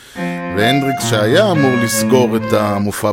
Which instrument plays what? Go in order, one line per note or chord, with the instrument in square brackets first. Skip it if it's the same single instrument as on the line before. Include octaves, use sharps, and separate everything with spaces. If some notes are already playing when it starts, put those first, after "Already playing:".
[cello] F3 C4
F5
A#2
G#2 C#5
A2
C5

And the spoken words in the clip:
והנדריקס שהיה אמור לסגור את המופע